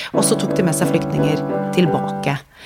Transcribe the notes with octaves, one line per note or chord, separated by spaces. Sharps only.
D3 G3 C#4 E4 B4
D3 G3 C#4 E4 B4
D3 G3 C#4 E4 B4
D3 G3 C#4 E4 B4
D3 G3 D4 G4 B4
D3 G3 D4 G4 B4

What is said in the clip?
Og så tok de med seg flyktninger tilbake.